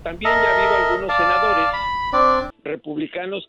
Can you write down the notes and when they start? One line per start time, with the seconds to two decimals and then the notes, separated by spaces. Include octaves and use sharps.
0.25 A4 A#4 D#5 E5
1.09 D5 F5 A5
1.73 B5
2.13 C4 D4 D5